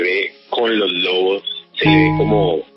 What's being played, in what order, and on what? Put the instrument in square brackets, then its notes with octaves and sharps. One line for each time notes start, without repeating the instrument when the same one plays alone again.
[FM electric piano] G1 D#3 D#4 G#5 B5 C#7